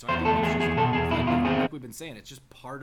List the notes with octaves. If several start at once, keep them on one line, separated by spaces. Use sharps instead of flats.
E2 C5
A3 A4
E2 G#4
E2 G#4
B2 A4
E2 G#4
B2 E4
E2 F4
C4 G#4